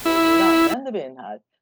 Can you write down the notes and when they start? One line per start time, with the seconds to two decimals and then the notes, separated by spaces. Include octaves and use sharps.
0.05 E4